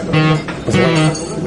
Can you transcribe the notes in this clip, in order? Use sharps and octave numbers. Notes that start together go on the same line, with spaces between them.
D#3
F#3
E3
D#3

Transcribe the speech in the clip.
pues bueno